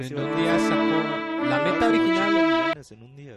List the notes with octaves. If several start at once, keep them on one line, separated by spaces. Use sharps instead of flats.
D3 A3 D4 E4
D4
E4